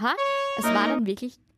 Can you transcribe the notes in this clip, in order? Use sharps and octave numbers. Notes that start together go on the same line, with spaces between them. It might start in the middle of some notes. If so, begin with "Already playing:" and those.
C#5
A#3 C#4 D#4 E4 A#4 D#5